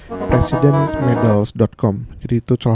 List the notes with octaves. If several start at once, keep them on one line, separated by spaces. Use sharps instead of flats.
F#2 A#3
G#3 B3
E3 B3 D#4
B3 D#4
E3 B3 D#4
F#2 E4
D#4
F#2
C#4
E3 B3 D#4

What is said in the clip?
presidentsmedals.com jadi itu